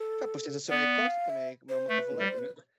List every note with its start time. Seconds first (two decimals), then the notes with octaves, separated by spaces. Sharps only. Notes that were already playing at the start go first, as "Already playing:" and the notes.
Already playing: A4
0.69 B3 D5
0.99 F5
1.30 E5
1.69 C5
1.89 A3 B4
2.19 G3
2.28 C5
2.39 B4